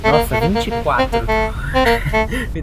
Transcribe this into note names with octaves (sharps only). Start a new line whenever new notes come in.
A3
A#3
A3
A#3
A#3
A#3
C4
A#3
A3
C4
A#3
A3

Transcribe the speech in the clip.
Nossa, 24. Me